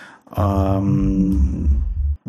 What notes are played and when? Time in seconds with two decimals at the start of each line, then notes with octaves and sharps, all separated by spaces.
0.38 F#2
0.55 E2
0.68 G#2
0.88 C#3
1.01 G#1
1.15 F#3
1.32 C#2
1.46 D#2
1.62 C#2
1.76 G1
1.97 D2